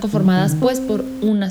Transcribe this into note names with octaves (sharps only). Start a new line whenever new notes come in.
D#3
F#3
D#3
C#3
D#3
C4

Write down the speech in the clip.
conformadas pues por una